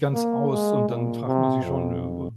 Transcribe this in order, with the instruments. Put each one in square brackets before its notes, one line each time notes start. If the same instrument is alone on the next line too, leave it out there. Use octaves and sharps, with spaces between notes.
[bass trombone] A#3
G#3
A#2
C3
F2